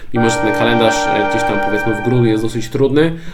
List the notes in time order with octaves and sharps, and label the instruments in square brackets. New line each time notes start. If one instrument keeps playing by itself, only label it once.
[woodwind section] D4 A#4 G5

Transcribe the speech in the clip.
Mimo, że ten kalendarz gdzieś tam powiedzmy w grudniu jest dosyć trudny,